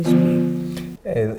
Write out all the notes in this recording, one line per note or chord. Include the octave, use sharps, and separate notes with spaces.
D3 F3 B3 F4